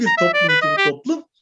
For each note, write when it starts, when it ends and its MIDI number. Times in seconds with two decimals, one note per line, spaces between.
0.06 0.16 82
0.17 0.31 76
0.34 0.47 74
0.49 0.59 71
0.62 0.77 75
0.77 0.88 67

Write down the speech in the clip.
bir toplum ki bu toplum